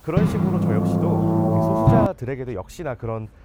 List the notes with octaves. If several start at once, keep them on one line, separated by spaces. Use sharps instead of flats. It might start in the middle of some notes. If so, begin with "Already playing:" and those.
G#2 E3 G3 A#3
F2
A2
A2
C3 E3 G3 B3